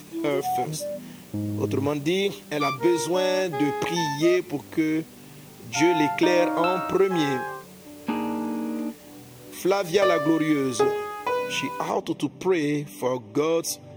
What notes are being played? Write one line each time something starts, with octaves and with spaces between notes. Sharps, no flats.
E4
F#4
F#5
D#3
D5
G#2
D6
A#4
D4
G#4
A5
D#5
F5 A5
C#4 D#4 C#5 D5 F5
D#4 E6
G4 C5 G#5
A#3 D4 D#4 G#4 A#4
D5
G#4
B4